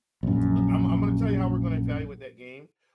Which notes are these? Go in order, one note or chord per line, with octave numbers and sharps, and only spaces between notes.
A#1 F#2